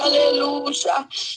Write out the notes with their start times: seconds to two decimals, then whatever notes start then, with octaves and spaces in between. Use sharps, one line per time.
0.05 E4
0.11 C5
0.18 B4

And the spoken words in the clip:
Aleluya.